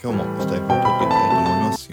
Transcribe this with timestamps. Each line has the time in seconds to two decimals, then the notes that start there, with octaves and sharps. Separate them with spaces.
0.09 A2 E3 G3
0.38 D#3 G3 C4
0.69 B2 G3 C4 G5
0.85 B5
1.00 E3 A3 C4 B5
1.11 A5
1.15 B5
1.30 C3 F#3 A3 A5
1.46 A5